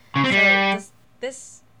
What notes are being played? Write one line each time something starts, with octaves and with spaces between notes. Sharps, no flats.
C#3
C4
G3